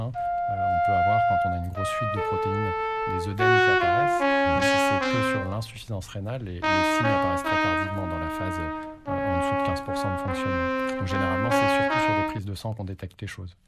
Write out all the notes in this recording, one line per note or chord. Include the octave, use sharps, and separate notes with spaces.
F5
F5
D#5
A4
F#4
F4
C#4
C#4
C4
D#4
C#4
D#4
D#4
C#4
C#4
C4
C4
C#4
D#4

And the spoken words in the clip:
Hein. Euh, on peut avoir, quand on a une grosse fuite de protéines, des œdèmes qui apparaissent. Mhm. Mais si c'est que sur l'insuffisance rénale, les, signes apparaissent très tardivement dans la phase euh, en dessous de 15% de fonctionnement. Donc généralement, c'est surtout sur des prises de sang qu'on détecte les choses.